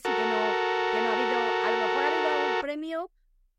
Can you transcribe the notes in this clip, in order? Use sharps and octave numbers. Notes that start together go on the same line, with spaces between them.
F#4 A4 A#4